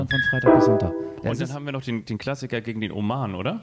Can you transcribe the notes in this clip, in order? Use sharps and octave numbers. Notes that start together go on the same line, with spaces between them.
G#6
D#4 E4 G4 B4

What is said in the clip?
dann von Freitag bis Sonntag. Ja, Und dann haben wir noch den, den Klassiker gegen den Oman, oder?